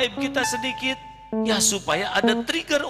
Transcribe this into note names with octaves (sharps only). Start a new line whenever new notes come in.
C#4
A5
A3
F#5
A#3